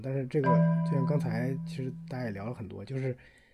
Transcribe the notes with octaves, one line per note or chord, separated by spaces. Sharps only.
E3 D5 B5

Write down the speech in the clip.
但是这个就像刚才其实大家也聊了很多，就是